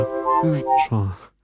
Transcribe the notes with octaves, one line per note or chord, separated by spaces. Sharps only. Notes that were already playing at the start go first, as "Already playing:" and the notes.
Already playing: E4 G4 C5
A5 C6
G5 A#5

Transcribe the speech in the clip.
Hein. Ouais. Franchement.